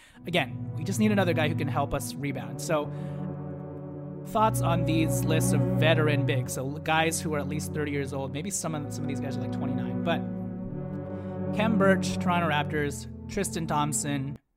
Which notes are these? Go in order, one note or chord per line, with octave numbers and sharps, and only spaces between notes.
B1 A2 E3 B3
F#2 D3 F#3
B1 B2 F#3 C#4
F#2 D3 F#3
A1 A2 F#3 B3
G2 D3 F#3
E2 B2 A3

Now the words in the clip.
again, we just need another guy who can help us rebound. So thoughts on these lists of veteran bigs, so guys who are at least 30 years old. Maybe some of some of these guys are like 29, but Khem Birch, Toronto Raptors, Tristan Thompson,